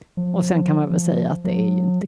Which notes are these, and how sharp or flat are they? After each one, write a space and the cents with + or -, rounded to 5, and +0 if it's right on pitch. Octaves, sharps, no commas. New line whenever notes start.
F3 +30
F3 -5
F#3 -40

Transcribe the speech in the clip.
Och sen kan man väl säga att det är ju inte